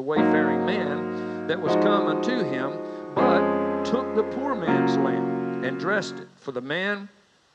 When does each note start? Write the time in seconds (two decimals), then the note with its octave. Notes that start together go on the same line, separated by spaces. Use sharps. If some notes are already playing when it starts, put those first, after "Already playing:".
0.15 G#2 F#3 A#3 D#4
1.66 F3 G#3 D#4 F#4
3.16 F2 F3 G#3 C#4 G#4
4.67 C#3 F#3 A#3 F4